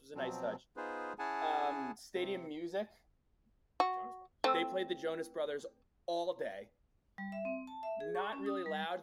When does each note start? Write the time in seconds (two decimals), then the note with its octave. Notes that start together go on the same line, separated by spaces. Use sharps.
0.15 B2 F3 F#3 C4
0.77 B3 D#4 F4 G#4 B4 C5
1.19 C#4 E4 G#4 F#5 G#5 A5
2.15 C3 C4
3.80 F#4
4.44 A3 C4
7.18 G3
7.32 E5
7.45 C4
7.67 A5
7.83 E5
8.00 G#4
8.15 C#6
8.33 C#4
8.46 D#6
8.66 G3